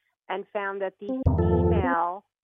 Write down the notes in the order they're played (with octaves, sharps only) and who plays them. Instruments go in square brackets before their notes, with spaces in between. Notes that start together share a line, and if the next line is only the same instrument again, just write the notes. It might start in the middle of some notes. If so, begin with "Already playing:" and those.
[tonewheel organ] C4
[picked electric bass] E2 G2 D#3 [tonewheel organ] C3
[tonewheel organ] F3 A4
C4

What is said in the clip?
and found that the female